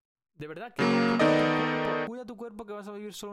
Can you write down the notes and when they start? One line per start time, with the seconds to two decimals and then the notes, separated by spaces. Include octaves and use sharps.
0.79 C#3 F#3 A#3
1.19 D#3 B3 D#4 A4 D5 D#5